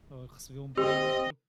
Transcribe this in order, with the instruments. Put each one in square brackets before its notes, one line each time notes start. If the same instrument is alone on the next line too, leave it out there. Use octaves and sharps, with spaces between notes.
[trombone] C4 [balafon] G4 [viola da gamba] D#5